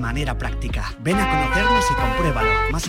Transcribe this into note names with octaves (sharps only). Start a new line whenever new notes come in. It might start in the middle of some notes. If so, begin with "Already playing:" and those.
C4
B4
C4
A4